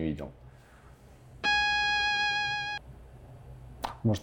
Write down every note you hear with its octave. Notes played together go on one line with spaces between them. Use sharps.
G#5